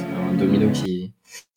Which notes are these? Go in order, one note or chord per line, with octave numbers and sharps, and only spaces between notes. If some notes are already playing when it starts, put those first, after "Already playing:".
Already playing: C#3 F3 A3 C#4
E2 C#3 E3 G#3 B3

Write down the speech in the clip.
C'est un domino qui